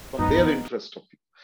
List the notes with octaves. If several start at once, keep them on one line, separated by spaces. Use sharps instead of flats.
F#2 B3 D#4
G#2
E2